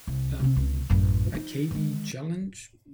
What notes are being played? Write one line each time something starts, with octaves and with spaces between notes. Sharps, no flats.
C2
C3 C4
C#2
A1 F#2
F3 D#4
D#3 G#3